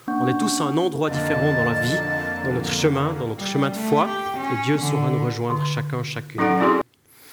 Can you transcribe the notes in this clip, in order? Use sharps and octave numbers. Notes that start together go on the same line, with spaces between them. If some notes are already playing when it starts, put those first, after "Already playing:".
A#3 C#4 D4 F#5 C#6 G6
F2 D3 A#3 D#5 A5
G3
A3
G4
C#4
D3
D3
F#3 C#4 D#4 A4 D5 F#5
C4 E4 F#4 G#4 D5 C6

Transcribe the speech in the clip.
On est tous à un endroit différent dans la vie, dans notre chemin, dans notre chemin de foi, et Dieu saura nous rejoindre chacun, chacune.